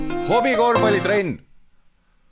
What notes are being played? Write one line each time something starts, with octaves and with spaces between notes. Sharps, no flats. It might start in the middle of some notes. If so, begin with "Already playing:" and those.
Already playing: D#3 C4
F4
F5
D#5
A#2 F3 C4 C5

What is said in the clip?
hobikorvpallitrenn